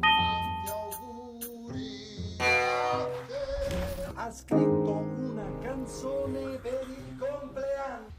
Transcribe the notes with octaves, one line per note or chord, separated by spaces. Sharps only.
A5 D#6 A#6 D#7 G7
B2
D#3 G#3 C4 D4 D#4